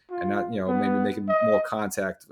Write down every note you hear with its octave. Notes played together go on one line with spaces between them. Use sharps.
F4
B3
D#5